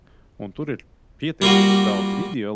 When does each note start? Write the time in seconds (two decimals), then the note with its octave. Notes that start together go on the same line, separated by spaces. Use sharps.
1.42 G3 A#3 F4 F#4